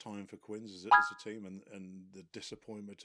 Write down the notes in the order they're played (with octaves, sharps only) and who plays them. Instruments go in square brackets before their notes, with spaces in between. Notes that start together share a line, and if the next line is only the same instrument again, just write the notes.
[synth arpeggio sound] G#5 B5 D#6 F6 G#6